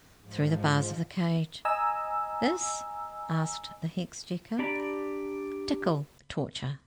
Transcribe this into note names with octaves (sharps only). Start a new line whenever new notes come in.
G#2 F3
D#5 G#5 A#5 E6
D4 G4 D5 A#5 B5